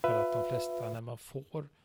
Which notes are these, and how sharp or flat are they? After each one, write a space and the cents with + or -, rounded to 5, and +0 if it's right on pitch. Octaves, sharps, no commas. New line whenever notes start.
F4 +30 B4 +10 E5 +20